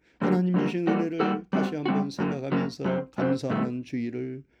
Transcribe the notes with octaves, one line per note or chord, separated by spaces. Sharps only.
F#2 D3 G3 A#3
F#2 D3 G3 A#3
G3 A#3 F#4 A4
G3 A#3 F#4 A4
G3 C4 F#4
G3 C4 F#4
F#2 F#3 A#3
F#2 F#3 A#3
F#2 F#3 C4
F#2 F#3 C4
G2 D#3 A3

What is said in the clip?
하나님 주신 은혜를 다시 한번 생각하면서 감사하는 주일을